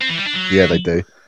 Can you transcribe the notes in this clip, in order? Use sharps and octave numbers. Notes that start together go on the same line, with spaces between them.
C4
E3
G3
D4
F#3